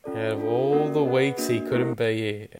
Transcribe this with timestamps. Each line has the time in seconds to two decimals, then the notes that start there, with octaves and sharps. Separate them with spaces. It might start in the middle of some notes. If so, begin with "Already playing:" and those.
0.04 C#4 F4 A4 D5
0.38 D4 F4 A4
0.71 A#3 C#4 F#4 A#4 D5
1.04 G#4 B4 D#5 F#5
1.37 A#3 D4 F#4
1.70 A3 C4 E4 G4 A#4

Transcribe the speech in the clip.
Out of all the weeks he couldn't be here.